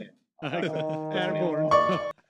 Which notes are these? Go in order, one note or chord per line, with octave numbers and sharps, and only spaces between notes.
D#3
D5 C#6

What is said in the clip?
Ja. Airborne.